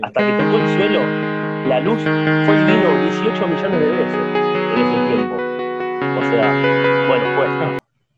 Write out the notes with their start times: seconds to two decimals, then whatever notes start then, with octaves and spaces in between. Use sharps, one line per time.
0.19 G#3
0.39 D#3
0.60 D#3
0.82 D#3
1.02 D#3
1.23 G#3
1.43 D#3
1.65 D#3
1.85 D#3
2.06 D#3
2.27 D#3
2.48 D#4
2.68 F#3
2.88 G#4
3.09 F#3
3.30 F#3
3.51 G#4
3.73 B3
3.93 F#3
4.14 G#4
4.35 G#4
4.55 F#3
4.76 B3
4.97 B3
5.18 F#4
5.39 B4
5.59 F#4
5.80 F#4
6.01 C#3
6.21 C#3
6.42 C#3
6.64 B4
6.84 B4
7.05 B4
7.25 F#4
7.46 C#3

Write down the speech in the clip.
hasta que tocó el suelo, la luz fue y vino 18 millones de veces en ese tiempo. O sea, bueno, fue. Ah,